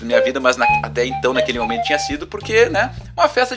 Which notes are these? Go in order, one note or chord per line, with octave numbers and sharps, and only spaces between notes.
C5
G#5
G5
D#5
G#5
G5
F5
G5